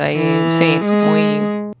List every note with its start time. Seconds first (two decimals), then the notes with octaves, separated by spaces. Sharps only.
0.16 E3
0.84 G#3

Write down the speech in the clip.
ahí, sí, muy